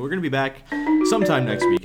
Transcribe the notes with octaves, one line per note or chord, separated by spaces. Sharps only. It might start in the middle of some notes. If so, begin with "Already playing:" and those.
D4
D#4
F#4
D5
B4
F4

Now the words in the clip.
We're going to be back sometime next week.